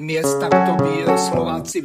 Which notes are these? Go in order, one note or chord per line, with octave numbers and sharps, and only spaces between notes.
C#3
F#3 C#4 F#4 A4
C#3
F#3 C#4 F#4 A4
E2